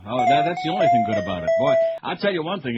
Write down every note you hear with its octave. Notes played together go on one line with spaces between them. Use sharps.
F#5
F5
F#5
E5
F5
E5
D#5
E5
E5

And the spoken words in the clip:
Oh, that, that's the only thing good about it. Boy, I'll tell you one thing.